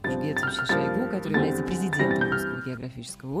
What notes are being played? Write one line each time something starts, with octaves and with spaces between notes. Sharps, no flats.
G2 F3 C4 A6
A6
F6
G6
F6
G2 F3 A#3 A6
E2 D3 G3 C4 A6
A6
G2 E3 G3 C4 A#6
A6
G6
F6